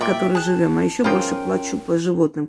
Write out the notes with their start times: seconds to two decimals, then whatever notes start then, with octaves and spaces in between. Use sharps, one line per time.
0.01 A#2 D5 E5 G5
0.35 G#4 A5 F#6
1.04 G#2 B2 F3 C#4 F4 A#4 G5